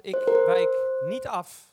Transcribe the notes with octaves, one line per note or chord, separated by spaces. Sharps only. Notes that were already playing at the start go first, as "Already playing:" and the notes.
C5
A#4
C5